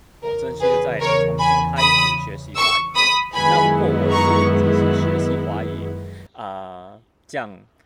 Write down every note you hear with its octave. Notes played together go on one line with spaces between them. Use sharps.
E2 C#3 E3 A#4
G#4 B4
A#4 C#5
G#5 B5
B5 D#6
C#6 E6
B5 D#6
F#2 D#3 G#3 B3 E4 G#5 B5
A#5 C#6